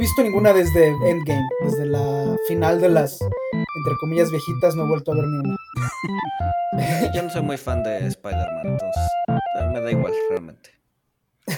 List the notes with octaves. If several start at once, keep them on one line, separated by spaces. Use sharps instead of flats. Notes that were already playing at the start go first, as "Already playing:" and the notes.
E2 C6
B2 A3
E2 B5
B2 A3
A2 A5
B4
F3 A3
A4
A2
F3 A3
G2
E3 A3
G2 B4
B4
C5
E3 A3 B5
D6
B2
A3
B2
A3
B2 E6
G3 E6
B2 D6
C6
G3 B5
A5
G5
F2 F5
C3 E3 G3
F2
C3 E3 G3
E2 E5
C3 G3
E2 F5
E5
C3 G3 D5
E5
E2 F5
C3 E3 A3 F5
G5
F5
E2 E5
D5
C3 E3 A3 C5
A4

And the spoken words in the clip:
visto ninguna desde Endgame, desde la final de las, entre comillas, viejitas, no he vuelto a ver ni una. Sí, yo no soy muy fan de Spider-Man, entonces eh, me da igual, realmente.